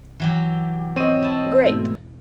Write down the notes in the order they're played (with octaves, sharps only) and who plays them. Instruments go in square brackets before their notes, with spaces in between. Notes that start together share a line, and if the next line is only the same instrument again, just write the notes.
[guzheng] E3 F#3 G4
[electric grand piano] C4 D#7 [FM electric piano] C#5 D#5
[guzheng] E4 A5
[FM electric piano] G#2 B2 A3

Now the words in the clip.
Grape,